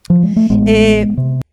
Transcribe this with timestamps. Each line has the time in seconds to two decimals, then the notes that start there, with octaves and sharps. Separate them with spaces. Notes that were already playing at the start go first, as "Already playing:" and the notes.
0.10 F3
0.23 G#3
0.36 A3
0.50 A1 A2 G#3 B3
1.17 C3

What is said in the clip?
Eh,